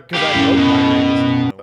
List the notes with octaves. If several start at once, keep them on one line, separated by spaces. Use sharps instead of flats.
G4 F5
F#2 A2
B2